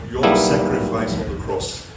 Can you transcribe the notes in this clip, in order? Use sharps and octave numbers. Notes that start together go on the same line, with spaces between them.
B1 G3 A#3 B3 E4